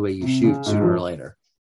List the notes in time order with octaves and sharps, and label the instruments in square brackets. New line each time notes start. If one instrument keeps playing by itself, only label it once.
[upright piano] C3
C#3
G#2
F3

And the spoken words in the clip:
way you shoot sooner or later.